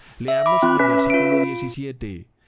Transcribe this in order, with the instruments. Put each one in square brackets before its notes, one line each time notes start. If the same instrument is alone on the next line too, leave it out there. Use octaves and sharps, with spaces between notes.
[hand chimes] E5
B5 D6
[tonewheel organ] C4 F4 F#6
C#4 B4 E5
[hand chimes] F4 D7